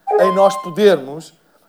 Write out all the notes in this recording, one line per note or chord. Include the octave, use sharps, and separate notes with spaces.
G5
G#4
D#5
C6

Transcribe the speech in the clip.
em nós podermos